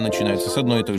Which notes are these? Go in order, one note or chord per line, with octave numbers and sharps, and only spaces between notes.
F4 A4 C5 D#5